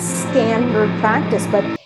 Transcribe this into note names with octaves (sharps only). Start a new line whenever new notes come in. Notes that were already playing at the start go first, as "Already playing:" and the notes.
Already playing: A2 F3
C4
D4
C4
A2 F3 A3
G#3
G#3
A2 E3 A3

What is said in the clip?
standard practice but